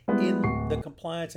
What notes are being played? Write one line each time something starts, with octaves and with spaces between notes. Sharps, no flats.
G3 G#3 B3 E4
D1 F#4 C#6 C7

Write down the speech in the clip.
in the compliance